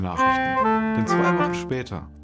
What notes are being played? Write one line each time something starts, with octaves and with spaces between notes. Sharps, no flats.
C4 C5
C5
A3 A4
F3 G4
F4
D4